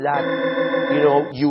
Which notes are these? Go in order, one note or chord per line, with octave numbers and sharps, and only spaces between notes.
E3 C4 C#4 B4 C5 A6